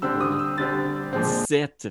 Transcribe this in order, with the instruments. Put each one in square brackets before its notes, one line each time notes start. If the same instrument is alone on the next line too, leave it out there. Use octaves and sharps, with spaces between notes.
[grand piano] D3 G3 C4 E6
D#6
E6
D3 G3 C4 A6
A#2 F3 G#3 C4